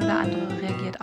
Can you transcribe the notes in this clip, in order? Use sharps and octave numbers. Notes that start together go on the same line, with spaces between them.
E4
F3
G4
B2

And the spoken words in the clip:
oder andere reagiert